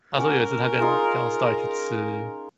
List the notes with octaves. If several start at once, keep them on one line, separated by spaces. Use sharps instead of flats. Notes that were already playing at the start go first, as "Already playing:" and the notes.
C#4 A#4 F#5 D6
D#4 F4 G#4